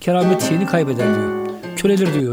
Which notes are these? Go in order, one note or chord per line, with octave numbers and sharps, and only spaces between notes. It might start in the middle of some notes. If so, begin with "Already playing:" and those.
A3 F#4 G4 D#5
D#3 G3 C4 D4
A2 G#3 F#4 D5 F#5
F3
C#3 E3 F#3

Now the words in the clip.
keramet şeyini kaybeder diyor. Körelir diyor